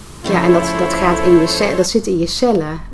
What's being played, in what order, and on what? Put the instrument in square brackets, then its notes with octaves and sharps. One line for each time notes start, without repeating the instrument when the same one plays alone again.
[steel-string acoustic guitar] A2 C#3 F3 [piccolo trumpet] E4 [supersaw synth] A4 C5 C#5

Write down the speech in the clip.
ja, en dat, dat, gaat in je dat zit in je cellen.